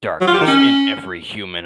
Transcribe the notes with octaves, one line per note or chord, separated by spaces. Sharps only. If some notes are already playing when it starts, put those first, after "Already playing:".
F#3
F4
G4
D#3
C#4